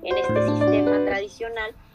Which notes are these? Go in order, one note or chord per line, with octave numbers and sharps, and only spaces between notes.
F#4 C5
C5
A2
D5
D4
D5
F#4
D4 B4